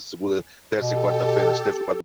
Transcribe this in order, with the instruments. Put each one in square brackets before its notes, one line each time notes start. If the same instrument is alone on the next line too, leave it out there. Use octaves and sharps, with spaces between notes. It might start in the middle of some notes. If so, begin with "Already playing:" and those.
[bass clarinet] B2 [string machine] G4 A4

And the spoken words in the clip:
segunda, terça e quarta-feira, esteve no quadro